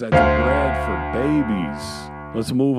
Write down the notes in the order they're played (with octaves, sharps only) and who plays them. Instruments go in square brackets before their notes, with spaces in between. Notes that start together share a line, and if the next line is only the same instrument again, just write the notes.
[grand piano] D2 F5 [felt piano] C5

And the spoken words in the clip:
that's bread for babies. Let's move